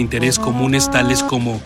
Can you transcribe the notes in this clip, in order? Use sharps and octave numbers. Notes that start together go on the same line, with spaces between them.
E3
A3
B3
C#4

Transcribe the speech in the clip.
interés comunes tales como